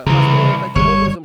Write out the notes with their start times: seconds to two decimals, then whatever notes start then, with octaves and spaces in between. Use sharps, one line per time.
0.06 C2 C#3 E3
0.76 G1 D3 G3 C#5